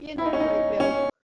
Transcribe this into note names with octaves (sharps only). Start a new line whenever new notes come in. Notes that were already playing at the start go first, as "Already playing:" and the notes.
E4
D#4
C#4
D#4
C#4